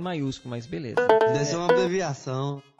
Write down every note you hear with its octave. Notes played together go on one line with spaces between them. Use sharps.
B3
A3
A3
B3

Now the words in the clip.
maiúsculo, mas beleza. Deve ser uma abreviação.